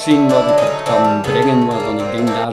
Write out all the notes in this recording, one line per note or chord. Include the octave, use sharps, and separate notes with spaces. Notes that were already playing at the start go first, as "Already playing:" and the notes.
Already playing: A3
D3
D3 D4 E4
F#3
C#4 D#4
A3
E3 C4 D4
G3
C#3 A3 B3
C#3 A3
E3
A#3
G3
F#3 A#3 C4
A3
A#3 C4